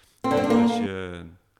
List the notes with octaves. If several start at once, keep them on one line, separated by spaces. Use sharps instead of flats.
C4
D3
C4
D4
A#3